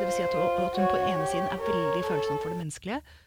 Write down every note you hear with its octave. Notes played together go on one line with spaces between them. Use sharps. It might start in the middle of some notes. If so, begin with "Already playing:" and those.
Already playing: F4 C5
F4
F#4 C#5
G4
A#4 C#5
A4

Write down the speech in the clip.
Dvs. Si at, hun- på den ene siden er veldig følsom for det menneskelige.